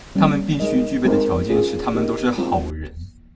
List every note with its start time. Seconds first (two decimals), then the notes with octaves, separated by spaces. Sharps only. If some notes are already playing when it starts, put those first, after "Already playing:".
0.16 G3 A#3 C#4
0.60 G#3 D#4 A#4 D#5
1.05 G#3 C4 D#4 A#4
1.49 C#4 F4 G#4
1.94 A#3 D#4 G4 A#4 D#5
2.38 G#3 C4 F4